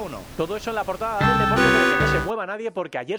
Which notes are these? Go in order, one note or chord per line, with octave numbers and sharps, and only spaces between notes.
C2 C#3 A4 G5 A5
B3 C4 F4 G4 B4 C#5
C2 D3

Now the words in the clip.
o no. Todo eso en la portada del deporte, pero que no se mueva nadie porque ayer